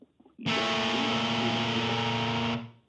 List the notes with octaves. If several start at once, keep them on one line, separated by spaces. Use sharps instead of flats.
A#2 A3